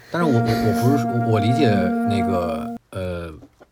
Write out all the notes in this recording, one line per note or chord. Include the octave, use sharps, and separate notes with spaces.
A#3 F5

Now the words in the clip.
但是我我我不是说，我理解那个呃。